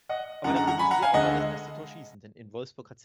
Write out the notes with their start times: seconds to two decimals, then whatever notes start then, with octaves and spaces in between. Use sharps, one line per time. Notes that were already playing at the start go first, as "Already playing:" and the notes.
0.09 D#5 F#5
0.44 F#2 D3 G#3 F#5 A#5
0.56 F#5 A#5
0.67 F#5 A#5
0.79 G#5 B5
0.91 F#5 A#5
1.02 F5 G#5
1.14 D2 D3 G#3 D#5 F#5